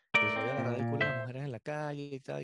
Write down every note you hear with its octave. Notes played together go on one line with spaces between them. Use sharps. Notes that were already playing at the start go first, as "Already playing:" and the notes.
A3 A#4 D5
C4
A#2
A#2
A#2 C5 E5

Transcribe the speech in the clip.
y el rollo de agarrar el culo a las mujeres en la calle y tal,